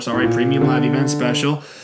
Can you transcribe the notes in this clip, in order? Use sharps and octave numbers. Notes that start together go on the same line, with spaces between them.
A2
A#2
D3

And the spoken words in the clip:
sorry, premium live event special.